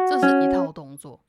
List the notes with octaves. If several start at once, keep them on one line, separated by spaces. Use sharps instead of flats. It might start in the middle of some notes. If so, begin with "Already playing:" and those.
Already playing: F#4
C#4